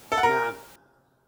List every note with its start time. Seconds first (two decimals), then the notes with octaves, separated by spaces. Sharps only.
0.12 A4
0.17 F#5
0.23 A#4